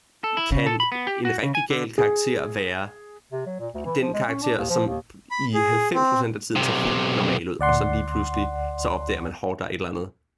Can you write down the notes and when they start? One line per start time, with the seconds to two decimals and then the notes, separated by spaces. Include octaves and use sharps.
0.24 A4
0.37 E4
0.52 C#3
0.66 A4
0.80 B5
0.92 B3
1.07 G4
1.25 F#4
1.43 C#3
1.55 G#5
1.70 D3
1.98 G#4
3.32 C3
3.46 F#3
3.60 A#2
3.74 D2
3.86 E3
4.01 F3
4.14 G#3
4.28 C#4
4.43 D4
4.58 D#2
4.70 F3
4.87 D#2
5.31 B5
5.54 G#4
5.95 C4
6.56 B1 C3
7.59 D2 D5 F#5 C6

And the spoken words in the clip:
kan en rigtig gal karakter være den karakter, som i 90% af tiden ser helt normal ud, mm. og så mhm. lige pludselig, så opdager man, at der er et eller andet,